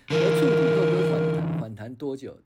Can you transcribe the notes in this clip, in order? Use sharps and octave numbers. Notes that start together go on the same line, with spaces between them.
D3 E3 F4 A#4